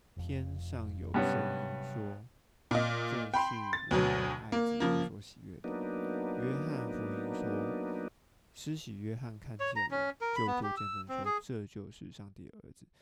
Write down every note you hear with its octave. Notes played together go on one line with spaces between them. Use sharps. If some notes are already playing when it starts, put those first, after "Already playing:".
F1 F2
G2 C3 F#3 B3 C#4
A#2 D#5
G5 B5 C6
A6
D2 B2 F#3
A#3
C#3 F3 A#3
F#3 A#3 B3 D4 D#4
C#5
A#5
C#4
A#4
B5
B3
G4
E6
C4
G#4